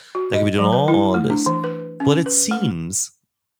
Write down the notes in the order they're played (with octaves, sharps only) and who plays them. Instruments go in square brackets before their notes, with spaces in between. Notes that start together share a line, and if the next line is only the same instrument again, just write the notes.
[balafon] F#4
D#5
F#3
B4
E4
A3
D4
E3
B4
C#4
B4
A3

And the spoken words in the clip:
that could be doing all this, but it seems